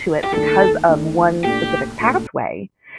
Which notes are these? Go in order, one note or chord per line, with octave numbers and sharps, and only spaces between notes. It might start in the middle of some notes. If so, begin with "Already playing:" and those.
G4
D#2 D#3 A3 D4 A4
D#2 D#3 A3 D4
A#2 A3 D4 G4
A#2 A3 D4